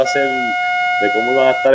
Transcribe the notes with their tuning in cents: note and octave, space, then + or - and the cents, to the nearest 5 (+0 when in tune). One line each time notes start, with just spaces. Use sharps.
F#5 -45